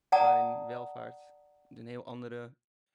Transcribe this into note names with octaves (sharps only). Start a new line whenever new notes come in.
D5 F#5 A5 A#5 D#6